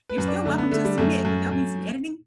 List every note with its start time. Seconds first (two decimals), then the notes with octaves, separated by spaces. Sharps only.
0.09 B4
0.18 F#2
0.27 D4
0.45 D3 A3
0.58 B3
0.71 D3 A3
0.84 G3
0.98 F#2 A3
1.25 F#2
1.51 F#2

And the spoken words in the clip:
You're still welcome to submit, but there'll be some editing.